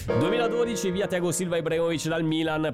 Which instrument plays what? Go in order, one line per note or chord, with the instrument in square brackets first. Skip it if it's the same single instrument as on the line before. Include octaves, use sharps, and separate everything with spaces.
[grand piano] F3 D#4 A#4 C#5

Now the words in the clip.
2012, via Tiago Silva Ibrahimovic dal Milan.